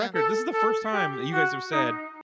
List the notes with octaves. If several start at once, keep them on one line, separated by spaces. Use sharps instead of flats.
A4
A4
G4
F#4
D#4